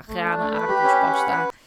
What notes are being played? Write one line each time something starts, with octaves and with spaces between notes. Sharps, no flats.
A3
D4
A3
B4
G4
C#4
B4
F#5
B4